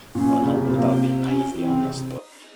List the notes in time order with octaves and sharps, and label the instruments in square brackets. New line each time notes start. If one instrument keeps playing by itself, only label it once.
[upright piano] A#2 [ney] C#4
[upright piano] C#3
C3
[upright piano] A#2 [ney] A#3
[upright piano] C3
[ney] C4
C#4
[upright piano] E3 [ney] C4
[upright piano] C#3
C3